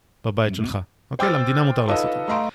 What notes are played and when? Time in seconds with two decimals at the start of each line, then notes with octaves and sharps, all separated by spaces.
1.19 C5 G5 D6 E6 F6 A6
1.88 D#4 F4 A4 B4 C#5 D#5
2.28 A3 D#5 F5 A#5 C6 D7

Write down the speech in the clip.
בבית Mhm. שלך, אוקיי? למדינה מותר לעשות את זה.